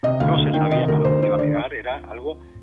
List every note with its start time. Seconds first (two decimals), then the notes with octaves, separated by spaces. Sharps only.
0.03 C3 D#5
0.20 D2 F5
0.37 D2
0.54 D#3 G5
0.71 C3 D#5
0.88 D2 A#4
1.04 D2 C5
1.22 D#3 C5
1.38 D3 D5